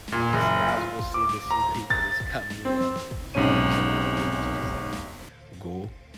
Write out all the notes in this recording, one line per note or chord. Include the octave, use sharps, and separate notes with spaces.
A#2
F#1
F4
D6
A#5
A6
C4
B1 G#2 C3 C#4 C#5 D#7